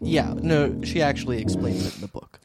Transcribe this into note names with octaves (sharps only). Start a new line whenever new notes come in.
E1 D#2 C#3
G1 F#2 D#3 F#3